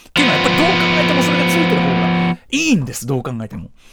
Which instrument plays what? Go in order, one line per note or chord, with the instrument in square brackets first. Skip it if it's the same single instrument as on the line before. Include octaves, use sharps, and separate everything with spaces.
[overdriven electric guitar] F3 B3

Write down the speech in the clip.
っていうのはやっぱりどう考えてもそれがついてる方がいいんですどう考えても、